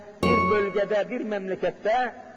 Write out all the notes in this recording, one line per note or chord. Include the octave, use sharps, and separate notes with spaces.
C#5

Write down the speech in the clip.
bir bölgede, bir memlekette